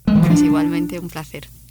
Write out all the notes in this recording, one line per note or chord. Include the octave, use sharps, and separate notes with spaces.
G#3
D#3
E3
D4